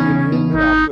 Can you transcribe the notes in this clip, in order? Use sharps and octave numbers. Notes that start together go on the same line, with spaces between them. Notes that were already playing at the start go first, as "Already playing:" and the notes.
Already playing: C#3 E3 B3 C#4 D#4
C#3
E3 B3 D#4
G#1 D#4